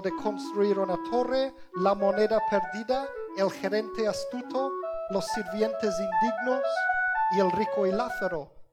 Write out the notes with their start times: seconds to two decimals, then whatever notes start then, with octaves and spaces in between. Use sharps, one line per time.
0.10 E4
0.18 C#4
0.45 E4
1.73 F#4
1.99 C#5
2.12 F#5
2.38 A5
2.50 A5
2.64 F#5
2.90 C#5
3.03 B4
3.15 A4
3.28 E4
3.54 C#4
3.80 F#4
4.05 C#5
4.31 B4
4.42 C#4
4.50 E4
4.57 F#4
4.83 E5
5.09 E5
5.28 A5
5.34 F#5
5.47 E5
5.60 C#5
5.73 E5
5.86 E5
6.12 A5
6.27 E5
6.38 F#5
6.50 C#5
6.63 E5
6.76 F#5
6.89 F#5
7.15 A5
7.40 A5
7.67 C#5
7.92 E5
8.10 F#5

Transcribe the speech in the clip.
de construir una torre, la moneda perdida, el gerente astuto, los sirvientes indignos y el rico y Lázaro.